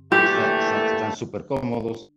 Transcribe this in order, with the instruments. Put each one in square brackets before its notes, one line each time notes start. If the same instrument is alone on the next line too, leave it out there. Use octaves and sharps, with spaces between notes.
[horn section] A#2 E3 A3 [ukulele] G4